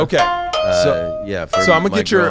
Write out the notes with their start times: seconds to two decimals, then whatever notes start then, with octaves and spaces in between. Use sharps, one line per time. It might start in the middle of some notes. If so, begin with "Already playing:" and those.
0.18 F4
0.53 D#5
1.53 E5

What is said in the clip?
Okay. Uh, So- yeah, for So I'm gonna my get your.